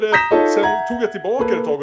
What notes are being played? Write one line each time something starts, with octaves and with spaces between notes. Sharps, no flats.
A#5 D#6 G6 A#6 B6 E7
D#4 F4 A4 C#5 D#5
E5 F#5 A#5 G#6
A#3 A4 B4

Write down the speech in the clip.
det, sen tog jag tillbaka det ett tag